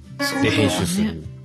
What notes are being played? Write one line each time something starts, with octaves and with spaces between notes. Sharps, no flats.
C#4
A#4
D#4
F2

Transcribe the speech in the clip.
そうで、だ編集するね。。